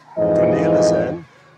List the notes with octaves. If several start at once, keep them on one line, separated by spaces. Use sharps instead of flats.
F2 G#2 E3 D#5